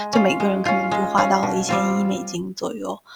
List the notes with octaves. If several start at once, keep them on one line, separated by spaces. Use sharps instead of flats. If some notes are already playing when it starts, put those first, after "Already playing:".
Already playing: G#3
C#4 F4
G#3
C#4 F4
G#3
C#4 F4
B2
G3 C4 F4